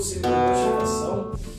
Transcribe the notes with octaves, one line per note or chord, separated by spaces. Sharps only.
B2 B3
A3